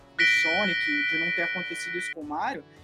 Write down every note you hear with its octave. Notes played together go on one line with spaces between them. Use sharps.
F#6 A#6 B6 D7 G7